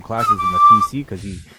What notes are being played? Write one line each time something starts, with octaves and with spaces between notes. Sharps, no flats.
E6
D#6
D6